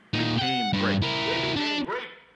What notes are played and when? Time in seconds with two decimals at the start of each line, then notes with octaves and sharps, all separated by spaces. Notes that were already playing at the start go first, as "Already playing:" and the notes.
0.14 A#2 D#4
0.39 F#5 G5
0.73 G2
1.02 E4 A#4
1.56 D4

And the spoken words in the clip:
became great. We became great